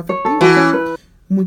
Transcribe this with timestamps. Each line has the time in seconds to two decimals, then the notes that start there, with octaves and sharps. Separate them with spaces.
0.09 C#5
0.25 A4
0.41 E3 F#4
0.56 C#4
0.73 B4